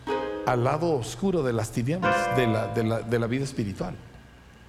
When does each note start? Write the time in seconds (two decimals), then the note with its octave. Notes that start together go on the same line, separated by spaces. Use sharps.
0.07 D#4 G#4 B4 C5
2.02 F4 B4 C5 D5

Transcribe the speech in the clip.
al lado oscuro de las tinieblas, de la, vida espiritual.